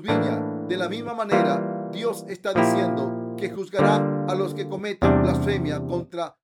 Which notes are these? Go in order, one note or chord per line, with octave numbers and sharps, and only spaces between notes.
A2 E3 A#3 D4
E3 G3 A#3 F4
A#2 F3 A#3 E4 G4
D3 G3 A#3 F4
E2 C3 G3 D4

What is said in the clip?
viña. De la misma manera, Dios está diciendo que juzgará a los que cometan blasfemia contra